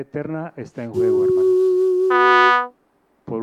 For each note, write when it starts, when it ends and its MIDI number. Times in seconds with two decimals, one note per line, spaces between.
0.95 2.47 66
2.11 2.62 59